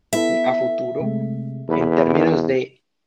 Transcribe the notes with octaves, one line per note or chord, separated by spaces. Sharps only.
B3 E4 A4 E5
C3 G#3 A3
E2 A4 B4 B5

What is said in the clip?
eh, a futuro en términos de